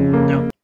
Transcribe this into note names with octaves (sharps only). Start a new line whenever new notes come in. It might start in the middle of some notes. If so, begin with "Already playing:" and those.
Already playing: F2 C#3
A#3